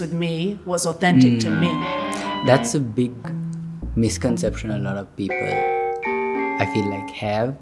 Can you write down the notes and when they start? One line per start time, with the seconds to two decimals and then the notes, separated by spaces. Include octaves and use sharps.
1.47 E2
1.64 C6
1.81 F#3 D4 C#5
1.98 G2 G#3
2.25 B5
2.46 A#2
3.24 E3
3.82 A#1
4.08 F2
4.29 F3
4.47 A1
4.70 C3
5.29 F#4 C5 F#5 B6 C#7 D7
5.52 F#4 A#4 G5 C#7
6.03 A#3 G4 A5 A#6 C#7 D7
6.35 C#4 G#4 A5 C7